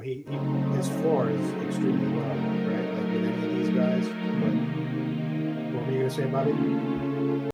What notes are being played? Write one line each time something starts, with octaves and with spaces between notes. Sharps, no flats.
C#3 F#3 A3 C4 D#4
F#3 A3 D#4 A#4
C3 D#3 A#3 D#4
C#3 A3 C#4 F4 A4